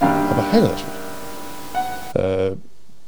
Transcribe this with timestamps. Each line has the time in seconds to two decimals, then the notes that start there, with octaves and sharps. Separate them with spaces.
0.01 F#2 D#3 G3 A#3 D4 F5
1.75 F#5